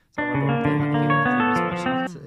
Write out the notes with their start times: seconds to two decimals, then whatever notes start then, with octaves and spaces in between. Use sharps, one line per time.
0.18 D4
0.34 C#3
0.49 A#3
0.65 D3
0.80 D3
0.94 A#3
1.10 C#5
1.26 B3
1.40 A4
1.56 F3
1.72 F3
1.86 C4